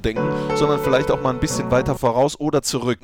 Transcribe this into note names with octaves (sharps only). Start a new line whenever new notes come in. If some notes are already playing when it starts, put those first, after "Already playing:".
D3 F#3 A3 B4
A4
B4
B2 F#3 A3